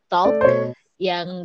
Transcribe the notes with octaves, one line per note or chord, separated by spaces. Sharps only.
A3 D5
C5
B2 C#5